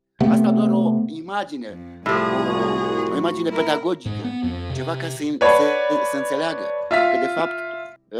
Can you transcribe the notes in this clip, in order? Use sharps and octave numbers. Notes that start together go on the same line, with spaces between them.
C3 A3 B3 C4
F2
C2 A2 F3 G4 G#4
F#4
F#3
E4 A#4
G#2
B3
F2
C3
B4 C#5 D5 F#5 A5 B5
F4 E5 F6 B6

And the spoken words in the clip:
Asta doar o imagine, o, o imagine pedagogică, ceva ca să, să, să înțeleagă că, de fapt,